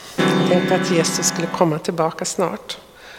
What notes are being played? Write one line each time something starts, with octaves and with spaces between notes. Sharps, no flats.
D3 E3 F#3 G3 C4